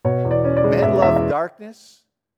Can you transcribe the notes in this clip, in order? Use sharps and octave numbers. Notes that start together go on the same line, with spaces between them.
B2 C#5
E2
D5
C#4
D5
G#3
B2 E5
E2 E5
E5